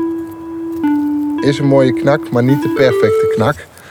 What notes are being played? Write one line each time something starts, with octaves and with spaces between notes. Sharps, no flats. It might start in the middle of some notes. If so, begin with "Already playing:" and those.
Already playing: E4
D4
E4
D4
E4
A4
G4
A4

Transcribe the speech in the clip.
Is een mooie knak, maar niet de perfecte knak.